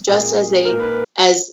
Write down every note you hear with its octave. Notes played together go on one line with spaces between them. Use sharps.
A#2 G#3 C#4 G#4
A#2 A#3 D#4 A#4
B4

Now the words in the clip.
just as they as